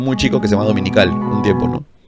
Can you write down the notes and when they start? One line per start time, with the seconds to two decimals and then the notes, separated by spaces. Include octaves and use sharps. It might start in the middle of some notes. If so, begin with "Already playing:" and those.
Already playing: C#6
0.13 G#3
0.35 G#3
0.56 B2
0.78 B2 D6
0.99 G#3 C#6
1.21 B2 B5
1.43 B2 G#5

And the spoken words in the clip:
muy chico que se llama Dominical, un tiempo, ¿no?